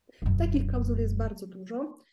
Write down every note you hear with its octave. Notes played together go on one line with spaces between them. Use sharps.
E1 F#2